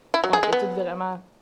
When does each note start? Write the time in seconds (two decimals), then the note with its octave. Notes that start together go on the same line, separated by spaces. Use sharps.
0.14 E4
0.24 F#3
0.33 G#4
0.43 G#3
0.53 B3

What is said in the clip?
on était toutes vraiment